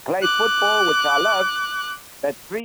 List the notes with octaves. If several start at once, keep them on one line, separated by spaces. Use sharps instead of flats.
D6 F#6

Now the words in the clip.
play football, which I love. At three